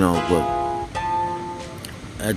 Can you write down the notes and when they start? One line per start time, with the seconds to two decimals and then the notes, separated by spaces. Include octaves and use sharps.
0.14 E4 F4 G#4 B4
0.95 F3 A5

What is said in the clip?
know, but at